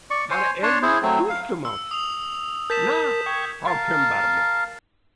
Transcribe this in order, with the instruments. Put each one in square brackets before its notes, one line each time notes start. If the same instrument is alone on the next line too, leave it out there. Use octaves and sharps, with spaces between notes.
[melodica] D5 C#6
C5 C#5 G#5 C6
D4 C#5 A5 C6
E4 G#4 C5
F#3 A3 C4
F5
[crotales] E6
D#6 F7
[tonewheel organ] A#4 A5 [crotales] G6 B6 E7
[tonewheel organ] G5 C#6 G#6
[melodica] A#4 F5 A5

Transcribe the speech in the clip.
هر علمی دوست ماست. نه حاکم بر ما.